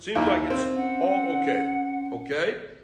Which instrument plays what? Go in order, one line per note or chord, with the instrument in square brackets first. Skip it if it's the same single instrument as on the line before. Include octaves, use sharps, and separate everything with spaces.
[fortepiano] D#2 E4 [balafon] F5
[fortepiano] C4
[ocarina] C#4 [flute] F#5